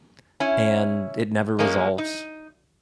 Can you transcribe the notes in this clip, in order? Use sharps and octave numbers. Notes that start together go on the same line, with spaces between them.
C#4 E4
F3 G#3 A#3 C#4
D#4